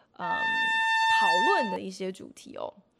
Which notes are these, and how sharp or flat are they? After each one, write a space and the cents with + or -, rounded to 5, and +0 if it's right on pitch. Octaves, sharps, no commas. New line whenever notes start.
A5 +30